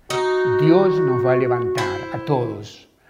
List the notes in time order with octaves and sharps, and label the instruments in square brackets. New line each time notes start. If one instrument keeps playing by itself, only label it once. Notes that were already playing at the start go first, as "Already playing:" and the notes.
[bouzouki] D#4 [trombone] F#4
[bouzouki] E4 C5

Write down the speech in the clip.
Dios nos va a levantar a todos.